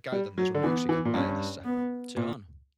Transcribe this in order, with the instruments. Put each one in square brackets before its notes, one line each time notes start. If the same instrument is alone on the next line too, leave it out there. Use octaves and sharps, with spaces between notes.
[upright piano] G3
F#3
D3
[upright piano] E3 [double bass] B3
[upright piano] E3
A#2
[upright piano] G2 [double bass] C#4
[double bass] B3
[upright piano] A#2